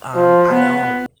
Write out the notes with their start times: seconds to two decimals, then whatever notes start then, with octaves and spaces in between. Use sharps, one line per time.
0.15 F3
0.53 B3